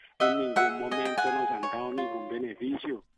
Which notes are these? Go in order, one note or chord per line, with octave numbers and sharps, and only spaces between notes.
D#5 E5 F#5
G#4 E5 F#5
D#5 G#5
G5
F#5 G#5
G#4
C#5
F4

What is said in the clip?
en ningún momento nos han dado ningún beneficio.